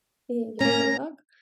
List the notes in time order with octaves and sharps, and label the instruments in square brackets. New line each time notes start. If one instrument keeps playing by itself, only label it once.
[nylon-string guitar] A#3 C#4 [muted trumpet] A#5